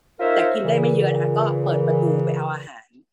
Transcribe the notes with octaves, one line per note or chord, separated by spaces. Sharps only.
D#4 F4 A#4 C5 C#5 E5
A#2 C#3 E3